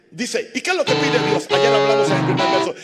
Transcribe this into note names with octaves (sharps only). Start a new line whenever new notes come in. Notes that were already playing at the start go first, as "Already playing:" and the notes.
D#3 A4
G#4 C#5
C3 D#3
E4 G4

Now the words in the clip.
Dice, ¿y qué es lo que pide Dios? Ayer hablamos en el primer verso.